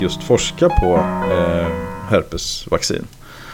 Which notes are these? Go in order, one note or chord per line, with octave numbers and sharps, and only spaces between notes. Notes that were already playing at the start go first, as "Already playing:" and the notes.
Already playing: F#2 D#3 F#3
G#5
F#5
F#2 F#3 D#5
B4
C#5
B4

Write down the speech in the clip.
just forska på eh, herpesvaccin.